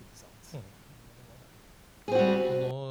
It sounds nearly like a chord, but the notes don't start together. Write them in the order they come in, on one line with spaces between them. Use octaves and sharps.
G#4 C4 F#4 G3